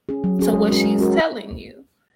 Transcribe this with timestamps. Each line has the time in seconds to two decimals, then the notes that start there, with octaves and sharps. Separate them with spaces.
0.09 C#4 G#4
0.24 F#3
0.39 C#4 G#4
0.53 G#3
0.69 C#4 F#4 A#4
0.84 G#3
0.99 C#4 F#4 A#4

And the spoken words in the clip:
to what she's telling you?